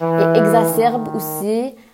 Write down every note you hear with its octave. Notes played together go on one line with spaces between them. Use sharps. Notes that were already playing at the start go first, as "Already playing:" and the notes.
Already playing: E3
D#3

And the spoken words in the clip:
et exacerbe aussi